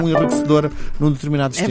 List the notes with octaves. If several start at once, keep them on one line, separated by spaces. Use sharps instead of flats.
D5
B3
D4